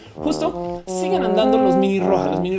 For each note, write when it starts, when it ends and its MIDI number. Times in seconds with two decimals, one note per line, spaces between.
0.16 0.48 39
0.53 0.76 53
0.88 1.41 54
1.42 1.86 60
2.00 2.40 42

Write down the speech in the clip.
justo siguen andando los mini roja. Los mini